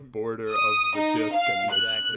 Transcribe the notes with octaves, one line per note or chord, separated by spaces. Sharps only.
D#6
D#4
F5
F#6